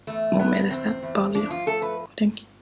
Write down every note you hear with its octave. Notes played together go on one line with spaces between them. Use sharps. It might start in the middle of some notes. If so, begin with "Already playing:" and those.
E2 A3
C3 B3
E2 C4
E2
F3 D4
F4
A3 A4
B4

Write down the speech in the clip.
mun mielestä paljon kuitenkin.